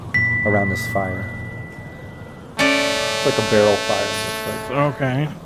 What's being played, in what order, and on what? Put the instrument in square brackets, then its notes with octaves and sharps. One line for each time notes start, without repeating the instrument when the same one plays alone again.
[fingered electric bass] F#2 A#2 [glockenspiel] B6
[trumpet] A3 [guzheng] C#4 D5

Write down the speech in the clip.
around this fire. It's like a barrel fire. It looks like. Okay.